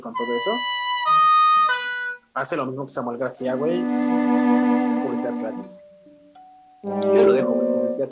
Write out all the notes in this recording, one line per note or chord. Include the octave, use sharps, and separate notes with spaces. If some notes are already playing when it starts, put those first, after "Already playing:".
B5
D#5
B4
B3 D4
G#2 G3
F#3 A#3 B3 C5 D5